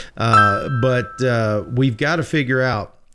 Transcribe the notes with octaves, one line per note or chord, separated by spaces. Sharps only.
E6 G6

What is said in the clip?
Uh, but uh, we've got to figure out